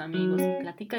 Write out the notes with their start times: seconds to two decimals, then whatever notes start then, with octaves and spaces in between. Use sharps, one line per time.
0.14 F#3
0.38 C#4